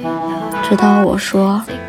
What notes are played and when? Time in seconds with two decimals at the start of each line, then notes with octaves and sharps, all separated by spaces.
0.03 E3
0.20 E3
0.39 A3
0.53 B4
0.78 F#4